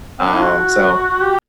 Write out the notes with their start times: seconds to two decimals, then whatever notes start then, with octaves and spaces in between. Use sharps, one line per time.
0.19 C4
0.27 D4
0.34 E4
0.41 F#4
1.21 G4